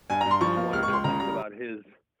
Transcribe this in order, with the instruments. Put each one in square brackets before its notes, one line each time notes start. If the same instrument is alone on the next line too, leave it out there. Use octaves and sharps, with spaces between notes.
[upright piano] G2 G#5
A#5
G2
C6
F3 C#6
A#3
C#2 F6
C#6
C#2
C6
C#3 A#5
G3 A#5